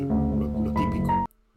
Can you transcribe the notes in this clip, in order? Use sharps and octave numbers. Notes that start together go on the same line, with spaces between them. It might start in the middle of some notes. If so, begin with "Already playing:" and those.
Already playing: C#3
D2
D2
D2
F#1 B5
F#1
A#5